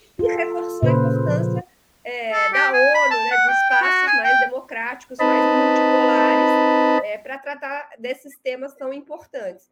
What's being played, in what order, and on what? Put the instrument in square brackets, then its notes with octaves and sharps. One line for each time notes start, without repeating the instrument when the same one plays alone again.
[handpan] F4 A4
A#2 C#3 B4 C5
F3
[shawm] A4
G4
G#5
B5
A5
F#5
G5
G5
F#4
G#5
G5
[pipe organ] C4 D#4 B4 D#5 A5 B5